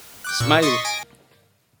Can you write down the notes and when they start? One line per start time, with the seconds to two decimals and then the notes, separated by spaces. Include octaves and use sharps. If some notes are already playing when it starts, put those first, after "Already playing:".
0.24 G5 D6 F#6
0.40 A#2 C#6 E6
0.62 D#5 C6 C#6 D#6 A6 B6
0.85 G#5 A#6 D7